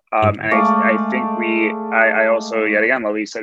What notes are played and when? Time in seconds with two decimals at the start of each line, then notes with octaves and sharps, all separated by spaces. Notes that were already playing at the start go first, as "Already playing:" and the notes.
0.51 G#3 A3 D5 F5